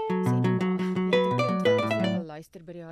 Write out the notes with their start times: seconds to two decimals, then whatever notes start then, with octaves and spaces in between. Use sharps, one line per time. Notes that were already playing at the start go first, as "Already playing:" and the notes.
Already playing: A4
0.10 F#3
0.26 B2
0.44 F#3
0.61 F#3
0.79 F#3
0.96 F#3
1.13 F#3 B4
1.31 B2
1.39 D5
1.48 F#3
1.65 A2 B4
1.78 A2 D5
1.91 E5
2.00 F#3 D5